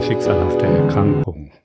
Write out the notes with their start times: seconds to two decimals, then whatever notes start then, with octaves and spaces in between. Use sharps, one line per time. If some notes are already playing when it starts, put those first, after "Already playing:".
Already playing: B2 B3 D4 G#4
0.25 B2 B3 D4 G#4
0.65 E2 D3 G#3 C4
1.06 D3 G#3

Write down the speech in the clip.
schicksalhafte Erkrankung.